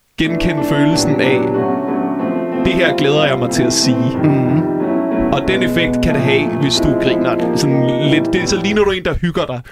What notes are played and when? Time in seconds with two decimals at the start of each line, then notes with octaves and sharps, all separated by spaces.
0.24 E3 A3 D4
0.57 E3 A3 D4
0.89 A#2 F#3 B3 D4 G4
1.22 A#2 F#3 B3 D4 G4
1.54 D3 F#3 A3 C#4 F#4
1.87 D3 F#3 A3 C#4 F#4
2.19 F3 A3 C4
2.52 F3 A3 C4
2.84 G3 C4 F4
3.17 G3 C4 F4
3.49 C3 E3 A3 C4
3.81 C3 E3 A3 C4
4.14 F2 C3 D#3 G3
4.46 F2 C3 D#3 G3
4.79 F#3 A3 C#4 E4
5.11 F#3 A3 C#4 E4
5.44 B2 G#3 B3
5.76 B2 G#3 B3
6.08 A#2 F3 A3
6.41 A#2 F3 A3
6.73 F3 G#3 C4 E4
7.06 F3 G#3 C4 E4
7.38 F3 A#3 D#4 G4
7.70 F3 A#3 D#4 G4
8.02 A2 E3 G3
8.35 A2 E3 G3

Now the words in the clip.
genkende følelsen af, det her glæder jeg mig til at sige. Mm. Og den effekt kan det have, hvis du griner sådan lidt. Det, så ligner du en, der hygger dig.